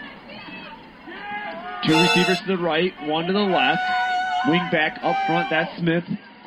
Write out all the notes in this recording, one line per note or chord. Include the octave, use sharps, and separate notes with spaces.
A#4 F5 A5 E6
F#5
G5